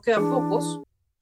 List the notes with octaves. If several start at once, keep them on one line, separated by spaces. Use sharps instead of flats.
E3 D4 G#4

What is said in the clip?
quedan pocos.